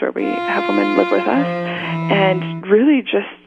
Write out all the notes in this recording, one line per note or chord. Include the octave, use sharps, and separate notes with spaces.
F4
F3
E3